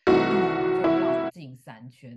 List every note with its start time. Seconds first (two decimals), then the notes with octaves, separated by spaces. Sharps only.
0.07 C2 C3 E3 A3 D#4 F#4
0.84 E4